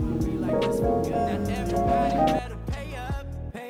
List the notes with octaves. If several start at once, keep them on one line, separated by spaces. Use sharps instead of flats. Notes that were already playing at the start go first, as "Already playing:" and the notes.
Already playing: A#2 D#3
C2
G3
C3
D#5
G#3 A#4 C#5
F2
F2 C#5 F5
D#3
G#3 C#5 F5
G2
G2
F3
G#3 C#5 F5
C3 C#5 F5
C#4 C#5 F5
D#3 D#5 G5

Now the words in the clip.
I'ma be like this for good. Now everybody better